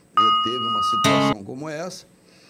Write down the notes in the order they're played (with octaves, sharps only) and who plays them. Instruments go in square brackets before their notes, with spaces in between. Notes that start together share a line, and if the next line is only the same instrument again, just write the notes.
[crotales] D#6
[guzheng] C#3 G#3 A3